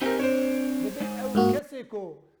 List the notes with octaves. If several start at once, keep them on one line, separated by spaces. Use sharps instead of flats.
C4 D#4 G4 G#4 A#4
C4 D4 C5 C#5
G#3 D#4
G#2 A#3 F#4